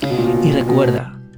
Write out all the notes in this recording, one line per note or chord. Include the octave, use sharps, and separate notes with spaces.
C#3
B2
A#2
B2
A#2
B2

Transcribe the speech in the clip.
Y recuerda,